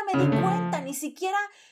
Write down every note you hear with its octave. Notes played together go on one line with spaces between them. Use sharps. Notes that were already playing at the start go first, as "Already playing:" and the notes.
C#3
D3
C#3
A3
F3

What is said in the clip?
me di cuenta, ni siquiera,